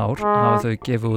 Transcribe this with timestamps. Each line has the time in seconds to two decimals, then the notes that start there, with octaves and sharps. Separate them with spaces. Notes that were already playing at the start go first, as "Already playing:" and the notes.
0.20 G#3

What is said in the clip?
ár hafa þau gefið